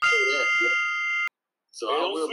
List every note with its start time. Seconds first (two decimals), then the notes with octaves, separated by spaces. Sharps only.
0.02 D#6 F6 C7 F7